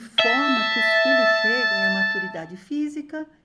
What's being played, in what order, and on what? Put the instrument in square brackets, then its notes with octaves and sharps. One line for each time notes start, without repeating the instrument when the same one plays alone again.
[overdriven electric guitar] E5 [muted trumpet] A5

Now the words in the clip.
forma que os filhos cheguem à maturidade física,